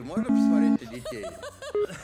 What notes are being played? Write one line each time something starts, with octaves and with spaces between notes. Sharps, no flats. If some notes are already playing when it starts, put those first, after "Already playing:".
A3
A3 C#4
G#4